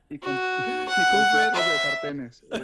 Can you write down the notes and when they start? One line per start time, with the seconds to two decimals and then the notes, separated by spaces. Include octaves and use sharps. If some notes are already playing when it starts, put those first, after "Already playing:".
0.23 F#4
0.89 F#5
1.54 E5